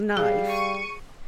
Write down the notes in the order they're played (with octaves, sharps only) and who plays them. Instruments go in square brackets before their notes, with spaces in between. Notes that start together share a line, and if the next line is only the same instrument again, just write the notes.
[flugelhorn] G3 [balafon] G#4 [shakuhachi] F5
[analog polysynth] C#6 C#7 D#7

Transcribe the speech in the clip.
knife.